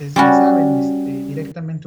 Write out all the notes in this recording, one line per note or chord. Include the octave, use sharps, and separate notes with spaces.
G3 C#4 F#4